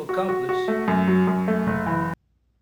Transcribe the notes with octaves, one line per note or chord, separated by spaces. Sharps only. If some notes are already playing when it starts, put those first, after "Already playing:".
F#4
F#4
F#4
A3
F#2
F#3
F#2
A3
F#1
E3